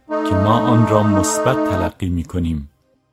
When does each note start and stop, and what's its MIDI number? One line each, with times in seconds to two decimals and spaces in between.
0.10 1.87 57
0.10 1.87 63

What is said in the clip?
که ما آن را مثبت تلقی می کنیم